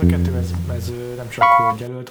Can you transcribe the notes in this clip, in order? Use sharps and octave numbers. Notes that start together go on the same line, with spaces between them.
F2
F5 B5 C#6